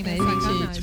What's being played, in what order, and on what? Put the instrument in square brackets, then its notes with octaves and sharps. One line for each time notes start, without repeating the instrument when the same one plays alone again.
[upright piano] B2 G3 C#4 F#4 [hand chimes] D6